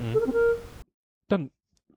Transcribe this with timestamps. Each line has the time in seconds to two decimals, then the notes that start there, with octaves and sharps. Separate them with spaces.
0.14 A4
0.20 A#4
0.27 C4
0.33 A#4